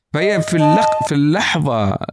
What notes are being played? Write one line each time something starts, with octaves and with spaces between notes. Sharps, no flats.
D#5
D#5 A5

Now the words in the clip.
فهي في في اللحظة